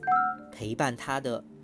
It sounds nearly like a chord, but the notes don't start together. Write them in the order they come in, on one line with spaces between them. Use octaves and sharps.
G6 F#5 E6 F6